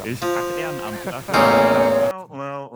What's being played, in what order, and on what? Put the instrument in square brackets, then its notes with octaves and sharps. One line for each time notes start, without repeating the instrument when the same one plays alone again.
[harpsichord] F3
[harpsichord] A1 E2 D#4 [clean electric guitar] A#3 C4 C#4 [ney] C#5